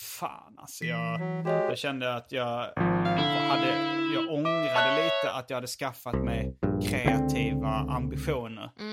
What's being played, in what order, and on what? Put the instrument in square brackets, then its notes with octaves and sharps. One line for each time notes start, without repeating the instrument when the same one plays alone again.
[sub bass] E3 [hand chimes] B6
[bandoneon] F#3
[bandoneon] G#3 G4 [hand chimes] F#4 C#5 D#5
[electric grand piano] G#1 F3
[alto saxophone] F5
[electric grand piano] D3 [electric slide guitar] E4
[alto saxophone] E5 [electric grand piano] D6
[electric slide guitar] C#5 [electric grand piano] A5 F#6
[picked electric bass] C2
A#1 G2
C#2 D3 E3 C4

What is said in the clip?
fan alltså jag... Då kände jag att jag hade... Jag ångrade lite att jag hade skaffat mig kreativa ambitioner